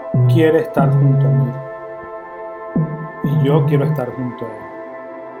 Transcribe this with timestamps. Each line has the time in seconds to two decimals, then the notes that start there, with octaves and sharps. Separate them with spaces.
0.14 B2
0.78 D#3
0.86 C#3
2.76 D#3
3.24 C#3
3.32 D#3
3.41 C#3
3.49 D#3
3.58 C#3
3.67 D#3
3.76 C#3
3.85 D#3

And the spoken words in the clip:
quiere estar junto a mí. Y yo quiero estar junto a él.